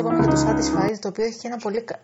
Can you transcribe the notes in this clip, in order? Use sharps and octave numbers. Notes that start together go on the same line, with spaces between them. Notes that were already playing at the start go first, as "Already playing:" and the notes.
Already playing: E3
E4
C#2
D#4
C#3
E3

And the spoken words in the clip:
Είπαμε για το Satisfied, το οποίο έχει και ένα πολύ